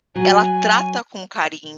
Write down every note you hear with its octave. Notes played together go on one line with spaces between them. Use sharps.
F#3 G#5